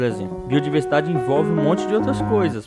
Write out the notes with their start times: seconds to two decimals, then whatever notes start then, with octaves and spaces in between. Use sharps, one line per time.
0.10 F#3
0.31 F#3
0.52 F#4
0.73 F#4
0.94 F#4
1.15 F#4
1.36 G#3
1.57 D#4
1.78 F#4
1.99 G#2
2.20 G#2